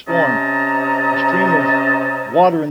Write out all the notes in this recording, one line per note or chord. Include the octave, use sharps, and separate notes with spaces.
C3 C#4 C#5 D#5 A5 A#5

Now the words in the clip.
storm, a stream of water in